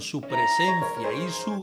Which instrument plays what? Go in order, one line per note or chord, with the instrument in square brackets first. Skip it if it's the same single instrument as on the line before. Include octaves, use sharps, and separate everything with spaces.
[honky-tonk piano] C#4
[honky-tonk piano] E4 [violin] A#5
[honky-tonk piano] C#5
A#4 C#5
A#4
G#4 C5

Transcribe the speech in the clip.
su presencia y su